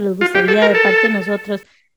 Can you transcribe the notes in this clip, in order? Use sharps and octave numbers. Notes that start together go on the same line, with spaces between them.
F4
G4
A4
A#4
A4